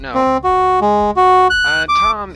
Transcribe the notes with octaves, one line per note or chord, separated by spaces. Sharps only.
C4
F#4
G#3
F#4
F#6
D6